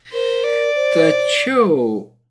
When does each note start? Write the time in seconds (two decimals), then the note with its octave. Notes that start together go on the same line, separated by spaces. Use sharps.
0.12 A#4 C5
0.44 D5
0.76 C5